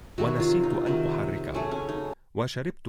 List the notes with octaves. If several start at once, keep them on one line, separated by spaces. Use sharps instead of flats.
C3 D#3 F#3 F#4
F4
D#4
C3 D#3 F#3
C#3 F#3 A3 C#4
C#4
D#4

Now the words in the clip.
ونسيت أن أحركه وشربت